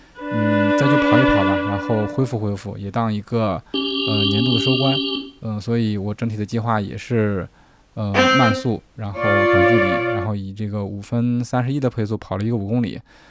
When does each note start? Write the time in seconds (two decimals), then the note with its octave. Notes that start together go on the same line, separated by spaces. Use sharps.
0.20 D4 B4
3.74 C#4 G4
8.15 C4
9.15 F4 C#5 D5